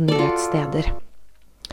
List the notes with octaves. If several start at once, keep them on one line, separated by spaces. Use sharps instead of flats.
F4 F#4 A4 D5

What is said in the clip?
nyhetssteder.